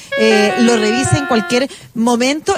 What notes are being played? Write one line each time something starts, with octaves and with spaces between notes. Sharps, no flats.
C#5
G4
F#4
F4